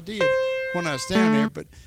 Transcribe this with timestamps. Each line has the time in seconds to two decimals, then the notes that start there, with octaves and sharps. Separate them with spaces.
0.21 C5
1.15 A3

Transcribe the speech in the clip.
did when I was down there. But